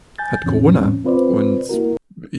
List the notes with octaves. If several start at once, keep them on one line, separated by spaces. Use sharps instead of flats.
G#5 G6 A6
E2 A2 F3 C4 C#4
C4 F4 B4 C5 D5
A#3 E4 F#4 A#4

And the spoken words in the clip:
hat Corona und